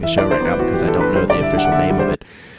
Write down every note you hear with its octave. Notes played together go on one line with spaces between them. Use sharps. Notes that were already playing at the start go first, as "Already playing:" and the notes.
E3 E5
D5
D4
C5
B3 B4
A2 F#4
G4
E3
A4
D4 B4
G3 C5
D5
D3
E5
D4 F#5
F#5
D3 E5
G3
C5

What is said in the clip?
the show right now because I don't know the official name of it